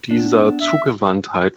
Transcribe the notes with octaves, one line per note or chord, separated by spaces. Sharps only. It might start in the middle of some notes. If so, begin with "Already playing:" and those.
B3 D4
E5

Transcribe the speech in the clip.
dieser Zugewandtheit,